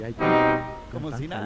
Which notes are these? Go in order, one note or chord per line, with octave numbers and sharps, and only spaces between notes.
B2 G3 C4 D#4